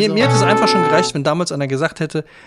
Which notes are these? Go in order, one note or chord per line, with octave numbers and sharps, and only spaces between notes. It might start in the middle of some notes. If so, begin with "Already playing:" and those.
B2 C#4 A4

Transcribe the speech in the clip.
mir, mir hätte es einfach schon gereicht, wenn damals einer gesagt hätte,